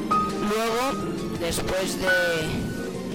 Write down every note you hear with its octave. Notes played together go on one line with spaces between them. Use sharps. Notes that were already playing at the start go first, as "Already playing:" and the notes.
D#6
F#6